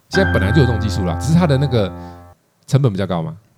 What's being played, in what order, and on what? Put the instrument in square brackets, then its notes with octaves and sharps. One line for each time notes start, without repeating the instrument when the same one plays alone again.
[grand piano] F2 G6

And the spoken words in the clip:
现在本来就有这种技术啦，只是它的那个成本比较高嘛。